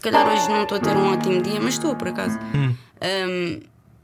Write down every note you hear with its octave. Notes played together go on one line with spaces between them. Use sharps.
D4 G#4 A#4 C#5 A5
A#2 D#3 G#4
A2